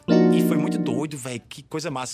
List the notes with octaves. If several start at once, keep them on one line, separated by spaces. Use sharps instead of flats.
F3 A#3 D4 D#4 F#4